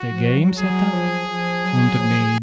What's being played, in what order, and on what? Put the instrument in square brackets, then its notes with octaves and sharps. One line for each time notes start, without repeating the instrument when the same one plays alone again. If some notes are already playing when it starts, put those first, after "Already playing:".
Already playing: [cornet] F#4
[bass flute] F3
F#3
[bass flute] F#3 [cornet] G#4
[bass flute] F3
F3
F#3
F3